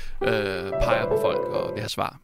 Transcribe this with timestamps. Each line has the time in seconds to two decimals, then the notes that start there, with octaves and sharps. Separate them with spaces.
0.21 G4
0.72 E5
0.82 D5
0.91 C5
1.01 B4
1.11 A4
1.24 C5
1.33 B4
1.55 C5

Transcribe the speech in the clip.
Ja. Øh, peger på folk og vil have svar.